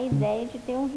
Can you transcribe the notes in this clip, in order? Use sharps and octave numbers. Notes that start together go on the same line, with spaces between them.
C#3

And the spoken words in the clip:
ideia de ter um